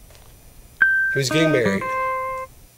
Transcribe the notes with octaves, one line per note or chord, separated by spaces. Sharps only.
G6
D#4
G3
C5